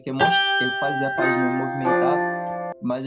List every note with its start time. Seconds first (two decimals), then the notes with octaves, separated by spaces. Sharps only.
0.21 G4 G5
1.18 D#4 F4
1.84 F3 D4 D5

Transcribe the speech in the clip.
quer, mostrar, quer fazer a página movimentar, mas